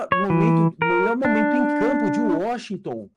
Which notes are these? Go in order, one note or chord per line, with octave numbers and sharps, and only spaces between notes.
C#5
E3
A#4
D4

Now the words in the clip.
momento, melhor momento em campo de Washington